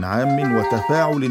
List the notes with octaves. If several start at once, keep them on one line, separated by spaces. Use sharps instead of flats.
F5
G4
A#5
A#5
E5